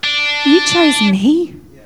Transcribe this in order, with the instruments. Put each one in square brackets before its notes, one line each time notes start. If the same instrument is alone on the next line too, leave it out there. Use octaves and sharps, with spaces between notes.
[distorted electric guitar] D4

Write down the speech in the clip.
You chose me.